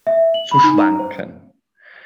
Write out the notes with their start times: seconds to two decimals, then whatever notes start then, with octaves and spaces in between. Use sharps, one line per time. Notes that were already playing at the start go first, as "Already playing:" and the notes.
0.07 E5
0.34 F#7
0.51 B5
0.64 D#4
0.80 A#5
0.99 C5